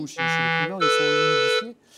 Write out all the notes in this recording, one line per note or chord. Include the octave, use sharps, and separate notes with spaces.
E3
A4 B4 E6